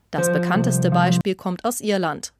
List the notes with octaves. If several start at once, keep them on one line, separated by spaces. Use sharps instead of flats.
F3 C5
C2
F3